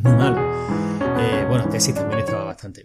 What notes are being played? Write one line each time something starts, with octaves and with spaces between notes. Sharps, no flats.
C#2 C#3 E3 C#4
F#4
E2 B2 G#4
G#2 E3
E2 B2 C#4
B3
C#2 B2 C#4
G#2 E3
F#2 D3 D4
C#5
E3 C#5